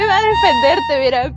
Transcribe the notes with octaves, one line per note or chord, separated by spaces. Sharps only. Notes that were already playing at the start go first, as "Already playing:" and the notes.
Already playing: A5
A#5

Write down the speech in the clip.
iba a defenderte, mira,